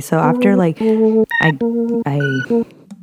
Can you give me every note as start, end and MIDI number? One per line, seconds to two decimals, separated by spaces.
0.23 0.59 59
0.80 1.24 57
1.31 1.50 82
1.61 2.02 58
2.20 2.44 90
2.50 2.62 58